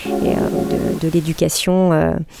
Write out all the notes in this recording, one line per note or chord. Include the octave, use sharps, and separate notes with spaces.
G#3 C#4 F4 F#4